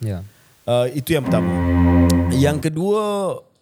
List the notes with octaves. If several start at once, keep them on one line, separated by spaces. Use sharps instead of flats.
F2